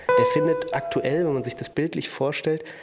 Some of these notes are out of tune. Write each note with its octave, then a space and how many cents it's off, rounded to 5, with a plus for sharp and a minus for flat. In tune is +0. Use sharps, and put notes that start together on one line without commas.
B4 +15
E5 +45